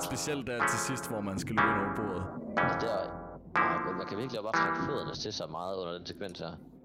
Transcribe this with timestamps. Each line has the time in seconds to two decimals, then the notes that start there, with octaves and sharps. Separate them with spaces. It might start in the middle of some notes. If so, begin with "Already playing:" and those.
Already playing: F2 C#3 E3
0.60 C#3 F3 A3 C#4
1.58 C#3 E3 G3 A#3 C#4
2.57 F2 E3 G3 C#4
3.56 D3 F3 A#3 E4
4.54 E3 G3 A#3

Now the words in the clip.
Specielt der til sidst, hvor man skal løbe ind over bordet. Altså, der, åh, man- man kan virkelig bare trække fødderne til sig meget under den sekvens her.